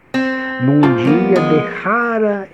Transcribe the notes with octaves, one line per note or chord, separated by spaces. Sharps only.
C4
G#2 F4 A5
F3 A#3 B3
G#3